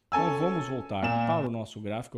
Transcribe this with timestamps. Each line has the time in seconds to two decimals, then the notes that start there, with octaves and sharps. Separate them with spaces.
0.12 C#4 A4 G#5 E6
1.02 A#2 E7